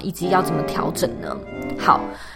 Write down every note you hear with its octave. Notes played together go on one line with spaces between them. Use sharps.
D3 F#3 G#3 A#3 C#4 G4
C3 G#3 B3
D#2 A#2
G3 G#3
E2 G2 C3 F5
G#3 B3 D4 E4